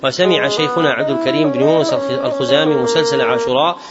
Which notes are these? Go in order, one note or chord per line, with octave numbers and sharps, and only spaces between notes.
G#3
B3
D#4
E4
E4
C#4
C#4
D#4
E4
D#4
C#4
D#4
C#4
C#4
A#3
A#3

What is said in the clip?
وسمع شيخنا عبد الكريم بن يونس الخزامي مسلسل عاشوراء